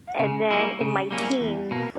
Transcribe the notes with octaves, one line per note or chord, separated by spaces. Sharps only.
C#3
G3 A#3 C#4 E4
C#3
G3 A#3 C#4 E4
E2
B2 A#3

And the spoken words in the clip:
and then in my teens,